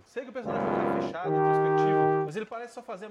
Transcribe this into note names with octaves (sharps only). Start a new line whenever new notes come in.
G#1 C#2 F#2 G3 B3 F4
D#3 G4